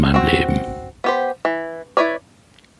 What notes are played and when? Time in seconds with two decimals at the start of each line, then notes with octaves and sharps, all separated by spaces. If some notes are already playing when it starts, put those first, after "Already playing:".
0.14 C4 F#4
1.04 B3 G4 C5
1.45 E3
1.97 E4 G#4 B4 C#5 D5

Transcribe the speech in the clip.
meinem Leben.